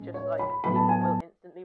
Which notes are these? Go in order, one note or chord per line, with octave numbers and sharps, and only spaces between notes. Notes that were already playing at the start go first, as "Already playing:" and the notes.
Already playing: A2 G#3 C#4
C#5
B5
A2 F#3 B3 B5
A5
G#5
A5